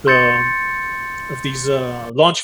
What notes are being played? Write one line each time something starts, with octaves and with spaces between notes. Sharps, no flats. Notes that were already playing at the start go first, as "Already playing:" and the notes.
C6 G6 A6 C#7